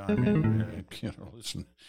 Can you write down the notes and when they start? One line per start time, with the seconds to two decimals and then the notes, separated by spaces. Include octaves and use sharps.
0.09 G#3
0.18 B2
0.26 G#3
0.35 D#3
0.44 A2